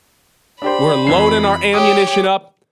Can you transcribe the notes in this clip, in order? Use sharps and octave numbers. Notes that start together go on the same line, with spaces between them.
D4 G4 C5 B5
F2 E3 C7
G4 C#5 D#6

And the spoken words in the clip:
We're loading our ammunition up